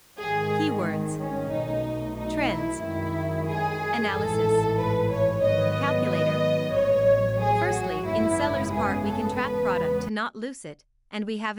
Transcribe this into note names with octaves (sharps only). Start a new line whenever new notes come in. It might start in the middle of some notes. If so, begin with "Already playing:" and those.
G#1 G#2 D#3 G#3 G#4
C#4
B1 B2 A3 D#4
D#4
E4
F#2 D#3 G#3 E4
G#4
A1 G#2 E3 A4
B4
C#5
G#2 D#3 F#3 B3 D#5
D#5
A1 A2 F#3 C#5
G#4
F#4
G#1 F#2 C#3 G#3 B3 E4
G#4
A4
E2 C#3 G#3 B3 B4